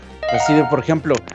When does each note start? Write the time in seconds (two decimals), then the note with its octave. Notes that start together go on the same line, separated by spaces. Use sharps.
0.23 D#5
0.29 F5
0.34 F#5
0.40 A#5
0.46 F6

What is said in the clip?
Así de, por ejemplo,